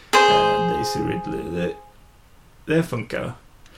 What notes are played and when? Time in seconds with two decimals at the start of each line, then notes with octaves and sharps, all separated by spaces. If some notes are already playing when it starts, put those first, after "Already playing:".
0.13 G#4 C5